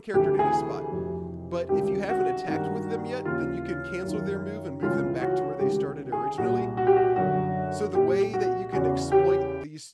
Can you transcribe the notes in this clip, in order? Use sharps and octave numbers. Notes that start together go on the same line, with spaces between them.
D2 C3 E3 G4
G#4
F2 C3 E3
C#2 C3 D#3 G4
F#4
G2 D#3
D#2 C#3 E3 F4
F#2 D#3
C#2 C#3 E3 F4
F#4
C#2 C3 D#3 G4
G#4
C2 A#2 F#4
F#4
G4
F#4
F#2 D3 F#4
C2 A#2 G4
F#4
E2 C#3 E3 F#4
G4